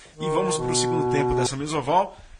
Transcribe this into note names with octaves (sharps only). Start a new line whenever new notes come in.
D#3
B2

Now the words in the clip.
E vamos para o segundo tempo dessa Mesoval